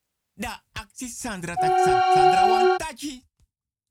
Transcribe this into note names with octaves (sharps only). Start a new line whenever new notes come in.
F#4 F#5 G5 F6